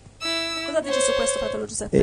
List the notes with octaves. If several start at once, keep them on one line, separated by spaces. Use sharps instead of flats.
E4 E6
C5 C#5